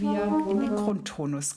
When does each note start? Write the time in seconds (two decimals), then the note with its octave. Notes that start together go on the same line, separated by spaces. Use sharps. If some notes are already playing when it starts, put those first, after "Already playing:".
0.01 D4
0.14 G#3
0.29 D#4
0.44 G3
0.56 C#4
0.69 G#3